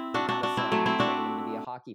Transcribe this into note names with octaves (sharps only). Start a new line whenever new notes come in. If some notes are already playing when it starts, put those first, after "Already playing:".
Already playing: C4 E4
D4 F#4
D4 F#4
D4 F#4
C4 E4
F#3 A3
C4 E4
D4 F#4